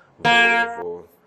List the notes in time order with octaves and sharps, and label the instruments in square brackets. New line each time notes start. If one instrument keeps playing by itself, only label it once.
[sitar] A#3